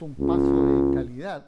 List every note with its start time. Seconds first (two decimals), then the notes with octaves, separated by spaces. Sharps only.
0.18 C#2